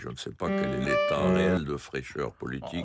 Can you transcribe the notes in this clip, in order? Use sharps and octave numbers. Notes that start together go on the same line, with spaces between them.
G3
D5
F#2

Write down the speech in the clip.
Je ne sais pas quel est l'état réel de fraîcheur politique.